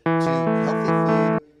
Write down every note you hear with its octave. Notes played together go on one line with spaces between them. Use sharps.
E3
E3
A3
A3
E3
A3